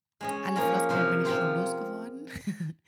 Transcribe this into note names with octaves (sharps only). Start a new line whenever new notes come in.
G#3 C#4 G#4
F3 A#3 C#4 F4
C3 F3 A#3 F4 C5
C3 F3 C4 F4 C5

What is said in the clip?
alle Floskeln bin ich schon losgeworden.